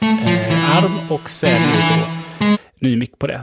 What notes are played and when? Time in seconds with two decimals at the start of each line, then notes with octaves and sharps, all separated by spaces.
0.02 A3
0.26 F3
0.50 E3
1.45 F3
1.54 E3
1.64 D3
1.73 E3
2.41 G#3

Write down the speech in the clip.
eh, arm och sen nu då ny mick på det.